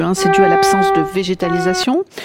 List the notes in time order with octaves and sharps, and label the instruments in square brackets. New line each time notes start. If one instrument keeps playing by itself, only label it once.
[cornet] G4
F#4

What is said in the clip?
Hein. C'est dû à l'absence de végétalisation,